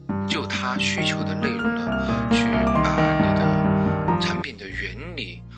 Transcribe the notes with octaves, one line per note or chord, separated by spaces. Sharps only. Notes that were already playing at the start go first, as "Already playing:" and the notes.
G2
G2
G2
G2
D#3
G2
A#3 D#6
F6
A#3
C2
F6
A#2 D#6
A#3
C2
D6
D#3 C6
D#3
G2
D#3
G2
G2
F3 A#5